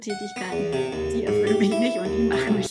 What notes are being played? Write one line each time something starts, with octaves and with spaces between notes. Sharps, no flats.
F#5
B3
E2
C3
D#2
G#2
G4
E4
D#2
C3
B1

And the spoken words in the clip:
Tätigkeiten, die erfüllen mich nicht und die machen mich